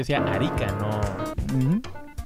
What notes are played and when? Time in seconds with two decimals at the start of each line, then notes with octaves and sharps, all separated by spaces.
0.16 F#1 F2 C#3 F3 D4 E4
1.19 D#4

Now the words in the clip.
decía Arica, no, Ujú,